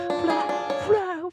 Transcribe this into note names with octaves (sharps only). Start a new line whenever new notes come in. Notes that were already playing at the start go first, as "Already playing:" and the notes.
Already playing: F4 C#5
D4
G#4
D4
C#5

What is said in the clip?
¡Fla! ¡Fla!